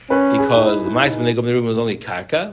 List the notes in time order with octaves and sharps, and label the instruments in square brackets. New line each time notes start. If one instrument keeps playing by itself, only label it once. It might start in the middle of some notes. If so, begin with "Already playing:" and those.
[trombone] C#4 [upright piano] B4
[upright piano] G#4
D#4
E4
E4
D#4